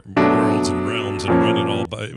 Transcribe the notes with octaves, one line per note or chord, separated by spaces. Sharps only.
B2 F#3 A3 D4
A#2 F3 A#3 C#4